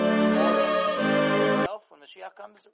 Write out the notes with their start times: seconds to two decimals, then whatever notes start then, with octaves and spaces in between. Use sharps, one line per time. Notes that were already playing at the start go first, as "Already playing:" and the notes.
Already playing: F#3 A3 D4 C5 D5
0.35 C#5 D#5
0.97 D#3 G#3 C4 C5 D5